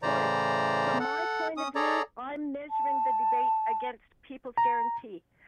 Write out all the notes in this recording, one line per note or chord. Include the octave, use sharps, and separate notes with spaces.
A2 C#3 E3 C5 D5 A#5
A4 F#5
C#4 D#6
G#4 A4 C#5 D5 A#5
A5
A#5